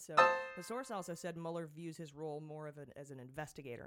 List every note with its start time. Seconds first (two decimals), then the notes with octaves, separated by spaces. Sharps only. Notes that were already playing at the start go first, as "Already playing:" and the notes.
0.17 C5 A5 D#6 E6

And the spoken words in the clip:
So the source also said Mueller views his role more of an, as an investigator